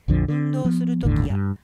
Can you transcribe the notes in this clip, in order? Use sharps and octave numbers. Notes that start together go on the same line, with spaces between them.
A#1 F2 D3 F3
D3
F3 B3
G1 D#2 A2 D3
G2